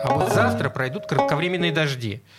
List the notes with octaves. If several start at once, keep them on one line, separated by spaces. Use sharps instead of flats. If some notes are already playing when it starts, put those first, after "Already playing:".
Already playing: C#5 E5
C#4
F#3
A#3
G#3 E5
A#3 D#5
C#4 C#5
G#4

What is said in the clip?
А вот Похолодало. завтра пройдут кратковременные дожди.